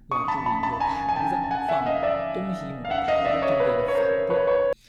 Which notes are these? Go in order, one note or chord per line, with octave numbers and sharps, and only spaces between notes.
C#6 D#6
A5 B5
A5 B5
A5 B5
G#5 A#5
G#5
G5 A5
A5
F#5 G#5
E5 F#5
D#5 F5
D5 E5
F5
E5 F#5
D#5 F5
D5 E5
C#5 D#5
B4
C#5
A#4 C5
B4 C#5
B4 C#5